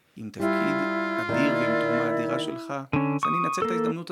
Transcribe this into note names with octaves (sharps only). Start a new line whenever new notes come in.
G3 E4 F4
D#3 A#3 E4 D5
D3 C#4
C#6 D#6
A#3 A4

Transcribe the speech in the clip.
עם תפקיד אדיר ועם תרומה אדירה שלך. אז אני אנצל את ההזדמנות